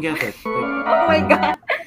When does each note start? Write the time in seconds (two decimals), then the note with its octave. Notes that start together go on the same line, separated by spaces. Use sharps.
0.45 A3 B4 C#6
0.62 C#4 D5 F5
0.86 D5 D#5 F5 F#5 A#5 B5
1.08 F#2 G3
1.30 F#5 B5